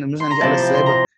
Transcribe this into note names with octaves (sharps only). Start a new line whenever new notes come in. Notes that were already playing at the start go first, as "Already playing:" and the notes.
C6
A#5
C3 F3 C4 E4 A5
C6
A#5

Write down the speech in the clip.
Wir müssen ja nicht alles selber